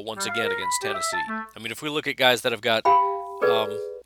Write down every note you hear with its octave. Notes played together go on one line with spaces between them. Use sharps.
G3
F5
A#4
B5
G4
E5
A5
A3
G4 F5 G5 B5
G#4 A4 B4 D5